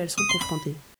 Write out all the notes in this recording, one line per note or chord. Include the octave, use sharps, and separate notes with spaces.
D#6
C6
B5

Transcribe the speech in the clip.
elles sont confrontées.